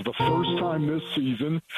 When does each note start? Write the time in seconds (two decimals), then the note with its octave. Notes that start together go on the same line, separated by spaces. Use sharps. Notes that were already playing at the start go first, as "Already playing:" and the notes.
0.19 C3 A#4 A#5
0.47 F3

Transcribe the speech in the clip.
the first time this season